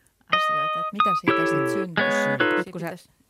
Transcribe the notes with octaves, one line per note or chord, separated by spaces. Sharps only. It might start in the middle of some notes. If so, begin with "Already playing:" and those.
D#5
D#6
E4 G4 A4 C#5 E6
G#3 B3 C#5
D#4 F4 A4 B4 C#5